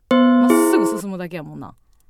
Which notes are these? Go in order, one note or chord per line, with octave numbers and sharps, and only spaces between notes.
B3 C5
E4 G#4